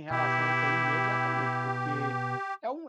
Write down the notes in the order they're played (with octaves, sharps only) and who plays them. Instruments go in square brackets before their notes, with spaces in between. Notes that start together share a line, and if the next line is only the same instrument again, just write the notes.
[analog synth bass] B2 [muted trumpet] E4 [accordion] G4